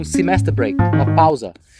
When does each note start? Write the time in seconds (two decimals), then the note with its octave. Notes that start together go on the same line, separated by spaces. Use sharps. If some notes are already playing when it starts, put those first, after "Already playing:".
Already playing: D#2
0.14 C#4
0.36 G#2
0.58 C#4
0.79 G#2 F3
0.93 D#3
1.00 G#2
1.07 D#3